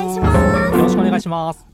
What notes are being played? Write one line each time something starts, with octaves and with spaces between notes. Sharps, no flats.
D#2 G#2 A#3
C2 G2 F3 G#3 C5 C#5
C#5 D6 A6
F#3 B3 F4 A4
G#3